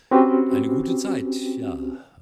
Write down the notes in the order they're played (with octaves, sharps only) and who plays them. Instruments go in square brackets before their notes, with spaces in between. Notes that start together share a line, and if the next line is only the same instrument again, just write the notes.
[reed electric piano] C4 C#4 F#4 G4 B4